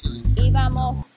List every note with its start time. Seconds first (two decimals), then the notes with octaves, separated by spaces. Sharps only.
0.05 A#2
0.25 G#1
0.38 G1
0.72 C#2